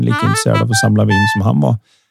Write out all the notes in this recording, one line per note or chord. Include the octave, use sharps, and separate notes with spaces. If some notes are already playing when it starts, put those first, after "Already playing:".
D4
E4
G4
A4
E4
G5
A5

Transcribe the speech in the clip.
lika intresserad av att samla vin som han var.